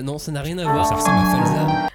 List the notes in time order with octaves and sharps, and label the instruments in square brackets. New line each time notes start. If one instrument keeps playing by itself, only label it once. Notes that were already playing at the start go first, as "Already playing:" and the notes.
[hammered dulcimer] D3 A3 A4
[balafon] F#3 C#6 [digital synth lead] G#5
[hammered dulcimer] B2 A#4 [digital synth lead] D#3
[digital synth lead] G5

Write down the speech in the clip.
Non, ça n'a rien à voir. Ça ressemble à Falzar.